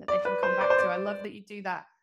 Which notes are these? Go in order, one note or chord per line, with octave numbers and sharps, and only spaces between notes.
D5
B4
C5
D5
C5
D5